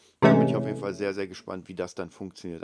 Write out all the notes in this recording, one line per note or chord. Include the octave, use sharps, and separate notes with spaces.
C3 E3 G#3 A3 C#4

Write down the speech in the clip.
Da bin ich auf jeden Fall sehr, sehr gespannt, wie das dann funktioniert.